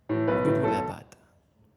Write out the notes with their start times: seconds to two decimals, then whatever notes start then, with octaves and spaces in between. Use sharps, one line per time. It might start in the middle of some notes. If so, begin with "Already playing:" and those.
0.09 A2 E3
0.28 B1 B4
0.45 A2 E3
0.63 B1 A4